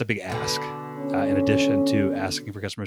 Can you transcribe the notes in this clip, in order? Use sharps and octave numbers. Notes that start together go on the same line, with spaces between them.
B2 D3
C#4